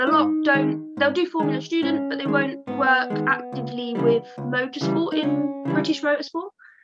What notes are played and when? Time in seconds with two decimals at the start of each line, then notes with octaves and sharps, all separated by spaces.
0.07 E4
0.12 G#2 D#4
0.55 D#3 G#3
0.97 G#2
1.40 D#3 G#3
1.82 G#2 C#4
2.25 D#3 G#3
2.67 G#2 B3
3.10 D#3 G#3
3.52 C#2
3.95 C#3 E3 G3
4.38 C#2
4.81 C#3 E3 G3
5.12 D#4
5.23 C#2 C#4
5.65 C#3 E3 G3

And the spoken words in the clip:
a lot don't they'll do formula student but they won't work actively with motorsport in british motorsport.